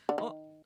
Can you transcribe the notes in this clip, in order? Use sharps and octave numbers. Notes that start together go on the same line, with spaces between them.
D3
D#3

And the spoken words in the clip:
어